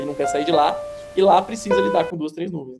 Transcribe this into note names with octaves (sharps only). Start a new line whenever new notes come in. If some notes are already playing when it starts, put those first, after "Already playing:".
Already playing: C5
F5
D5
B4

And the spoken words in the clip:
ele não quer sair de lá, e lá precisa lidar com duas, três nuvens.